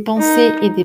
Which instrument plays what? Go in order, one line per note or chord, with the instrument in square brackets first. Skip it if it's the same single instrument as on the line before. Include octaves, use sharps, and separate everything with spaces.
[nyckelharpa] D#4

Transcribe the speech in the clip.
pensées et des